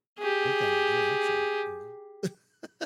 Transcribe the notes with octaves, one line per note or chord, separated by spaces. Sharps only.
G4 G#4